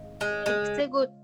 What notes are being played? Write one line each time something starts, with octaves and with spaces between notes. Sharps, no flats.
G#3
G#3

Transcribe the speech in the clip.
хэрэгцээгүй